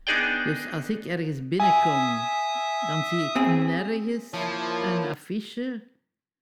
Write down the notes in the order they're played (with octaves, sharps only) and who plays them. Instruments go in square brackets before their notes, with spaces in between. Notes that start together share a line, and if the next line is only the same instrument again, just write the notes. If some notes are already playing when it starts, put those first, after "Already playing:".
[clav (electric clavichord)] B3 D4 D#4 G#4 D5 G5
[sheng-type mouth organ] E5 D#6 [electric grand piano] G#5
[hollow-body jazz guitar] C4 G#4
[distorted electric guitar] F3 [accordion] A#3 E4 A5 [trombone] C#5